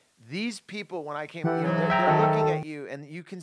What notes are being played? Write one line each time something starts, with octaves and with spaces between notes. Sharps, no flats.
E3 G4 A4 F#5
G#2 F#3
E5 G5 A#5
D#3 A4